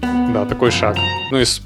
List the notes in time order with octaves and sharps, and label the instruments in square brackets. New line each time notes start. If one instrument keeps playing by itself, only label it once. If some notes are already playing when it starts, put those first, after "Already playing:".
[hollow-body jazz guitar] B3
C2 F#2 F3
[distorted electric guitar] A#5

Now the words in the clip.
да, такой шаг. Ну и